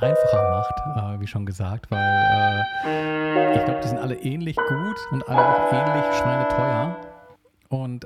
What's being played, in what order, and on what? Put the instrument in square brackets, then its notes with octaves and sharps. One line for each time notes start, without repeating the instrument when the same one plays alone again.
[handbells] B4 C5 D#5
F#5 D6
[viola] G5
D#3
[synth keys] F#4 C#5 F5
[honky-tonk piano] A#4 B5 F#6
[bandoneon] D4 E4 [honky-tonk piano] B4 F5 G#5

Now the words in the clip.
einfacher macht, äh, wie schon gesagt, weil äh, ich glaube, die sind alle ähnlich gut und alle auch ähnlich schweineteuer. Und